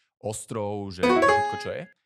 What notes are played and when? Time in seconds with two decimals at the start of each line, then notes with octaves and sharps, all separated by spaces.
1.03 B3
1.09 F#4
1.16 E4
1.22 C#5
1.28 G#4